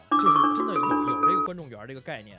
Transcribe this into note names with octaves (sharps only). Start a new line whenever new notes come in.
D4 D6
E6
A4 D6
C#6
D4
F#4
A4
B5
D4
A4
A4